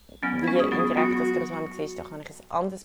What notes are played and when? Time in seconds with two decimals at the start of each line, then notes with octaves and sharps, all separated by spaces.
0.23 F#3 B3 C#4
0.42 E4
0.48 G#3 C#4
0.55 F#4
0.60 G#4
0.72 F#3 B3
0.78 G#4
0.97 F#3 B3 F#4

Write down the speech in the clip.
Wie indirekt das Großmami war, da kann ich ein anderes